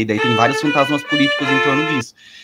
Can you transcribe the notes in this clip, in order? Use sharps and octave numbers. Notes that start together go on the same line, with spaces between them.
A4
B4
D5
F4 A4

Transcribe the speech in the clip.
E daí tem vários fantasmas políticos em torno disso.